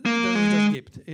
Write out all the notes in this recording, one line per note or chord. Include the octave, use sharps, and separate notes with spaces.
A#3
G#3